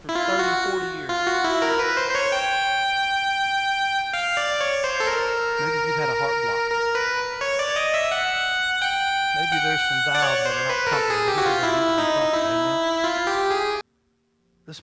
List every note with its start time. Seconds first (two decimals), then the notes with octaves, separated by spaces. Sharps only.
0.09 E4
0.15 F4
0.39 F#4
1.09 F4
1.27 F#4
1.44 E4
1.62 A#4
1.79 B4
1.97 C5
2.10 C5
2.15 C#5
2.32 G5
4.13 F5
4.37 D5
4.61 C#5
4.84 C5
5.00 A4
5.07 A#4
6.71 A#4
6.95 B4
7.41 C#5
7.59 D5
7.76 D#5
7.94 E5
8.11 F#5
8.82 G5
9.52 F#5
10.15 D5
10.22 C#5
10.45 C5
10.69 B4
10.87 A#4
10.93 A4
11.10 G#4
11.28 G4
11.38 F#4
11.46 F4
11.63 E4
11.98 D#4
12.22 D#4
12.33 E4
13.04 F4
13.27 G4
13.50 G#4